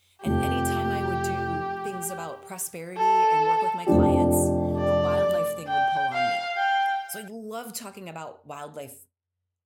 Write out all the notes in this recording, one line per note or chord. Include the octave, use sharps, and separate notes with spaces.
F1 F2 F3 G4
A4
F1 F2 F3 D4 G4
D5
G5
F5
G5